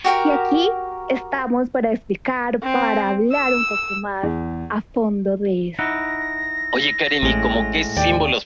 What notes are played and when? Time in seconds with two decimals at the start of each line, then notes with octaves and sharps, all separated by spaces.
0.05 F#4 G4 A#4
2.63 C4
3.32 E6
4.23 E2
5.79 D#4 E4 F#5 A#6
7.23 A1 A2 G#3
7.97 D#2 D5 G5